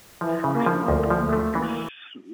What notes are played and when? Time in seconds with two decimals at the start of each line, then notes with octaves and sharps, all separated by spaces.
0.21 E3 F3
0.44 C#3
0.55 A#3
0.66 F3
0.88 D2 A#3
1.10 F3
1.22 A3
1.33 A3
1.55 E3 A#3